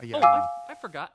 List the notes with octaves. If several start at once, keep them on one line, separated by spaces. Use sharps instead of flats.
F5 G#5 D6 E6